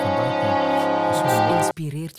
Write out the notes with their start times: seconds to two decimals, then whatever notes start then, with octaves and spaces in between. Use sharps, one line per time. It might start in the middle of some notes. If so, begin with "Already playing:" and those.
Already playing: G#2 F3 G#3 C#4
1.26 G4